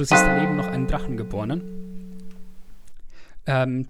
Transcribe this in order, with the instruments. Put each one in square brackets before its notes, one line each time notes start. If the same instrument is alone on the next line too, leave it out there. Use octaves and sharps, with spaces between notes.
[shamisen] D#3 C4 F5 [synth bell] F#3 A4 [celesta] F#6 B6 D#7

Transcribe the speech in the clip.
du siehst daneben noch einen Drachengeborenen. Ähm,